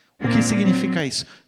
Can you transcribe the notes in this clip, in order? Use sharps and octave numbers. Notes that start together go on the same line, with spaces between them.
A#2 A#3 C4 D4
F#3 C4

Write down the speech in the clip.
o que significa isso?